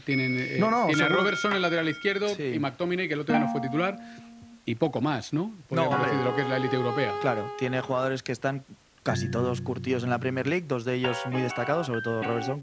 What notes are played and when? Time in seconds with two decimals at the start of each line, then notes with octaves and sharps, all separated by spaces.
0.11 C#7
0.94 F6
3.30 A#3 G5
5.91 C#4 F#4 G#4 B4
9.08 G2 C3 F#3 F4 G#6 A6
11.04 G4 B4 C#5 F5 A#5
11.32 C4 D#4 G#4
11.49 E4 G4 F#5 C#6
11.94 G6
12.22 C#4 F#4 G4 F#5 G5